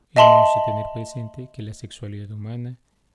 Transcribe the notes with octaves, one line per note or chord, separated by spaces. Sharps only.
D#5 E5 A5 C6 F#7